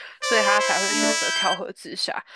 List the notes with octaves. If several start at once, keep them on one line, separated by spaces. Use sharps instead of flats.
C5 D5
E4
A3 D4
G6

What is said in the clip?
所以她才会选择跳河自杀。